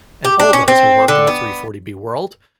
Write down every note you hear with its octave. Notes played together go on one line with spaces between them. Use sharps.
G4
D4
C#4
C4
D3
B3